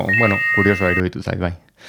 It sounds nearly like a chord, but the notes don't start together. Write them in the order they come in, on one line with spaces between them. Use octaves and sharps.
A#6 E7 C7 D#6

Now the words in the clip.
bueno, kuriosoa iruditu zait, bai.